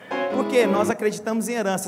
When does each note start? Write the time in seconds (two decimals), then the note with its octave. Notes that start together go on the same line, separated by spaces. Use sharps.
0.11 C4 F#4 C5 C#5 F5 G#5
0.30 G#3 D4 E4
0.58 G3 G#3 C#4 E4
0.72 G#2 F3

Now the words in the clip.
Porque nós acreditamos em herança.